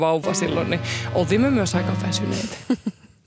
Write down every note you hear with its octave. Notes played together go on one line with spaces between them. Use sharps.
G3 F#4
F#2 A#2
G#2 F#3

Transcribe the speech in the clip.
vauva silloin, niin oltiin me myös aika väsyneitä.